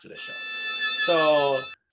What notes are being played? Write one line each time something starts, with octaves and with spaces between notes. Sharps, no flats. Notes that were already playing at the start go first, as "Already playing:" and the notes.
E6 A6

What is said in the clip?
to the show. So,